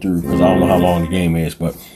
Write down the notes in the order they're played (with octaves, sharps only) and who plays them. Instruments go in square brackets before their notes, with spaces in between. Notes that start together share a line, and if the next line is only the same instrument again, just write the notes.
[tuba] C#2 [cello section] C4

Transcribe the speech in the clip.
through because I don't know how long the game is, but